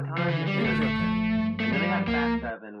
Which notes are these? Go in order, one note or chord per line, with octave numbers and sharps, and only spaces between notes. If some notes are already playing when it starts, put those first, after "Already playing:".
Already playing: C#3
F3
D3 E3
G3
A#3
A1 A3
A3
F3
G2
A3
F3 G3
C#2 A#3